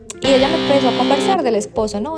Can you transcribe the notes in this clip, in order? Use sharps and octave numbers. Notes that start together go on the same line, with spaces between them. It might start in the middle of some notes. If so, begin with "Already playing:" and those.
G3 C4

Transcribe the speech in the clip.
y ella me empezó a conversar del esposo, ¿no?